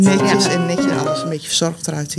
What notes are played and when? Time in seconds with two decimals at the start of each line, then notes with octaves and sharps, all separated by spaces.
0.06 C#3
0.19 C3
0.45 F#4
0.78 C#4
0.93 C3
1.06 D#5